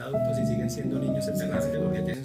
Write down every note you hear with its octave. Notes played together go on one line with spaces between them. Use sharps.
E1 E5
D2 D3 G3
A#2
G3 C4 D#4
D5
G2 D#5
D3 F#3
D#2 C#5
D#3 F#3